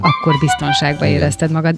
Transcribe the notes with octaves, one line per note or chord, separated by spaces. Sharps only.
C6
D6
B5
F#5
G5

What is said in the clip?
akkor biztonságban Igen. érezted magad.